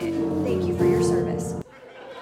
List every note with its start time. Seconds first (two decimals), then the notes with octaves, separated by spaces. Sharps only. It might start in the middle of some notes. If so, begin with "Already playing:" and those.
0.01 F#1 E4 F4
0.16 F#2 D3
0.31 F#1 D#4
0.46 F#2 D3 F#4
0.62 E1 F4
0.78 D2 C#3 F3 A#3 F4
0.92 E1